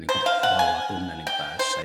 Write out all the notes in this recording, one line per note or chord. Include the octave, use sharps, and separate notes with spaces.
C5
F5
F#5
G#5
G5
C5